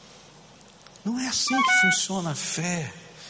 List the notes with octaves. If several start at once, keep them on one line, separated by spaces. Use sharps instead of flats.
D6
G5
C#6
C6
F#5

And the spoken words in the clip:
Não é assim que funciona a fé.